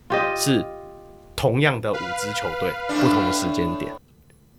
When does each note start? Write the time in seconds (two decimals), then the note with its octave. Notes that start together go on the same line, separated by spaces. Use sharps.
0.10 F4 G4 D#5
1.93 B4 F5
2.89 A2 D4